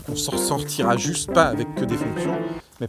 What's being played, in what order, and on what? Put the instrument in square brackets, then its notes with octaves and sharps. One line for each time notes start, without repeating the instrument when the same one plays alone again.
[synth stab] D3
G3 C4 F4 A#4
D3
G3 C4 F4 A#4
D3
G3 C4 E4
[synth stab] D3 [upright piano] D#3
[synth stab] G3 C4 E4
[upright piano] D3
[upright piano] D#3 [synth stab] F#3
[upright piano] F3
[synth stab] A3 C#4 E4 A4
[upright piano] E3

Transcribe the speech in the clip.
qu'on ne sortira juste pas avec que des fonctions, mais